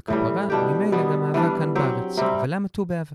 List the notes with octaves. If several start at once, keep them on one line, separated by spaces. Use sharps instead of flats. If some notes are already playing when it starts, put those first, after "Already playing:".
A2 E3 G3
B2 G3 D4 G4
B2 G3 B3
E3 G3 D4
F#3 C4 G4
C3 G3 C4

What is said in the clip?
כפרה, ממילא גם אהבה כאן בארץ. אבל למה ט"ו באב?